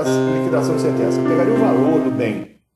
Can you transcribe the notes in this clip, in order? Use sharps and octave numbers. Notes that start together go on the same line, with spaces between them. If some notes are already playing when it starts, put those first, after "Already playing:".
C3 D#5
C5
C3 A#4
A4
F4
D4
C4
D#4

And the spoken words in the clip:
liquidação de sentença? Pegaria o valor do bem